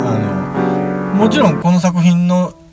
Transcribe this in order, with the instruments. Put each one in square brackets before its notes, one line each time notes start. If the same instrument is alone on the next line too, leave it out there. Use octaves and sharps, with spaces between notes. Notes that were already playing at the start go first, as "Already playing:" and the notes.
Already playing: [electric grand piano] C#3 F#3 B3 D4 G4
C#3 F#3 B3 D4 G4
G#2 F3 A3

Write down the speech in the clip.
あのもちろんこの作品の